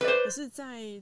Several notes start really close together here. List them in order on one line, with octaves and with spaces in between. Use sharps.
B4 D5 C5